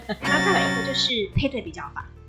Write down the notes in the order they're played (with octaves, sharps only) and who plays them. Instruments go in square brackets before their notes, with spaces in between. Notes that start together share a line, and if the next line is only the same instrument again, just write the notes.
[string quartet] C3 F#3 C#4 A6 A#6